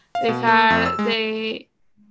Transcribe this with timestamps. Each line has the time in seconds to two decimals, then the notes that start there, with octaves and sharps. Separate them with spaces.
0.15 F5
0.29 B2
0.47 A#3
0.70 F2
0.86 E6
0.99 G#3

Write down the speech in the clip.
dejar de,